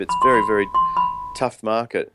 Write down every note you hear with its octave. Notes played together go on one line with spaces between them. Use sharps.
B5
C6
B5
C6
B5